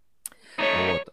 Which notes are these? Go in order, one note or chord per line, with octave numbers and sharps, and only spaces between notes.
A3 D#4 C#5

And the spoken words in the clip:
Вот.